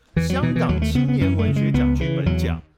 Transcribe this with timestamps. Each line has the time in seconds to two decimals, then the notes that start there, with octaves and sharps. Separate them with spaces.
0.16 E2 E3
0.30 F#3
0.42 B2 E3
0.56 E3
0.69 D#2 F#3
0.82 A3
0.95 C#3 B3
1.08 B3
1.21 F#2 C#4
1.39 A3
1.47 C#3
1.56 G#3
1.74 C#2 B3
2.00 C#3 E3
2.26 E2 F#3